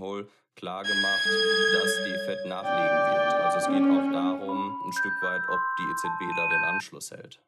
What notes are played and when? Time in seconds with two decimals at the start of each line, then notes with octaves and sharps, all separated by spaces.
0.85 G#6
1.25 G3 A4 D#6
1.85 C#5
2.65 D5 G5
3.64 C#4
4.49 B5
4.96 G6
5.22 E6
5.48 C6
6.05 A5
6.32 D#7
6.51 G6